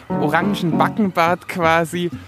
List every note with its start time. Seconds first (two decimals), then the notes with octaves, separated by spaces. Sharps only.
0.10 D3 F#3
0.41 D2
0.72 C#3 F#3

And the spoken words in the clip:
orangen Backenbart quasi